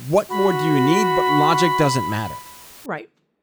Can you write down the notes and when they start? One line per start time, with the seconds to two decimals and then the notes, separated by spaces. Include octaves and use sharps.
0.30 F#4 B5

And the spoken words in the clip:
What more do you need? But logic doesn't matter. Right.